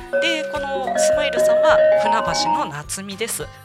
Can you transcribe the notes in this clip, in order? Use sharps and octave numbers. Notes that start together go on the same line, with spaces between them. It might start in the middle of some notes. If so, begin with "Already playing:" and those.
Already playing: F4
C#5
C#5
C#5
F#4
F5
C#5 D#5
C#5
F#4 D#5
D#5
A#4
D#5
C#5 D#5
G#5
C#5
A#5
C#5 C6
G#5
D#4
A#5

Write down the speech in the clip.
でこのスマイルさんは船橋の夏美です。